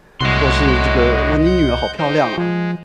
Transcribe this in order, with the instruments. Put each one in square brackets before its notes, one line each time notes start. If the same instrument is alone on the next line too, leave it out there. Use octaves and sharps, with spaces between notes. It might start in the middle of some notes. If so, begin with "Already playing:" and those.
[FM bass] C2 [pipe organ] A2 D3 F#4 [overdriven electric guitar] D#5 C6
[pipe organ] F#5 G6
D#4 C5 G5
[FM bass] F3 [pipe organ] G#3